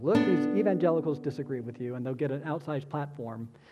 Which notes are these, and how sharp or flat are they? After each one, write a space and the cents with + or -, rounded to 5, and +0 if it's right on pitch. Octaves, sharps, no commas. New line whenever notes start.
B3 +0 D4 +0 A4 +30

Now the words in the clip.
Look, these evangelicals disagree with you, and they'll get an outsized platform